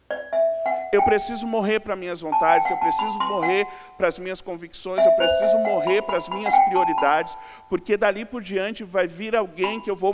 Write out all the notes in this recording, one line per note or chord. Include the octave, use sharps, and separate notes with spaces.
D5
E5
F#5
G5
A5
G5
F#5
A5
B5
C6
F#5
E5
C5
E5
F#5
B5
B5
B5
F#5
G5
A5
B5
B5